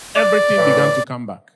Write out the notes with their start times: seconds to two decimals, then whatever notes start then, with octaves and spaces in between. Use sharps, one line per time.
0.14 D5
0.57 A2 E3